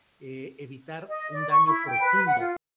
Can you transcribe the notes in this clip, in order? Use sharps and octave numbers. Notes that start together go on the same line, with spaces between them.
D#5
D5
C#6
E4
G5
B4
F#5
F4